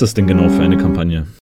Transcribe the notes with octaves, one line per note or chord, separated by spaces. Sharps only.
G3 C#4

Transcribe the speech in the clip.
das denn genau für eine Kampagne?